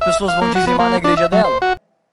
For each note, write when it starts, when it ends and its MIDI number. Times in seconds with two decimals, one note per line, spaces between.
0.01 0.18 76
0.28 0.40 77
0.41 0.53 58
0.55 0.65 66
0.67 0.77 59
0.80 0.97 58
1.04 1.15 62
1.17 1.27 76
1.32 1.42 54
1.44 1.58 72
1.62 1.73 66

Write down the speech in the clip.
pessoas vão dizimar na igreja dela.